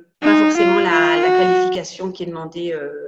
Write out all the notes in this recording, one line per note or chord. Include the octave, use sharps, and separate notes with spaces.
D#4
F4
F4
F#4